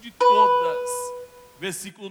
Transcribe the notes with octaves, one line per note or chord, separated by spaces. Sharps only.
B4